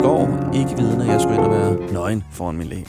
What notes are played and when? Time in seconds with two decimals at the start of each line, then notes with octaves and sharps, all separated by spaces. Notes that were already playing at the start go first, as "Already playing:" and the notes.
Already playing: F2 C#3 F#3 D4 F4 F#4
0.17 C#3 F#3
0.48 F2
0.77 C#3 F#3
1.08 F2 F4 G#4
1.38 C#3 F#3 F#4 A4
1.69 F2